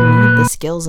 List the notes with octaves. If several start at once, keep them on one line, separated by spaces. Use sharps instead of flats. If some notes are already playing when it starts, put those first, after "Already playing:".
Already playing: A#2 B4